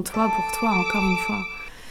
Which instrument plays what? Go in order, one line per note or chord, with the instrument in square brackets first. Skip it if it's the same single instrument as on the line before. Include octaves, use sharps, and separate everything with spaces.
[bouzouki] A4 [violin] D6 E6